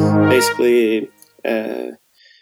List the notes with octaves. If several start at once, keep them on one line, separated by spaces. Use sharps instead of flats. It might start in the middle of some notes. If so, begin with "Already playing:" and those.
Already playing: G#2 D#3
A#4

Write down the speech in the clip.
basically uh,